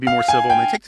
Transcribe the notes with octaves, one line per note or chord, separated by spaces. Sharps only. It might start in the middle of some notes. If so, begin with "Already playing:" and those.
F5
G#5
G5